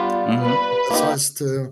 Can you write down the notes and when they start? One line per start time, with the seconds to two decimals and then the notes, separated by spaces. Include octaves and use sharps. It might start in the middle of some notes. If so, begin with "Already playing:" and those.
Already playing: G3 B3 D4 F4
0.42 B4
0.90 A#3 D#4 G4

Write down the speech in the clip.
Mhm. Das heißt,